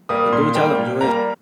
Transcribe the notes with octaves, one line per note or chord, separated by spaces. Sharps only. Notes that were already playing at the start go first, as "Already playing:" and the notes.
G3 A#3 D#6
A#2 C6
G3 A#3 G5
A#2
G3 A#3 A#5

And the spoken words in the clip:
很多家长就会